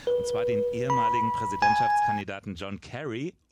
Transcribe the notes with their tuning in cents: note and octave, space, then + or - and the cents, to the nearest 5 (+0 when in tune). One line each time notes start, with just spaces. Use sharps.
B4 -25
B5 -20
G#5 +0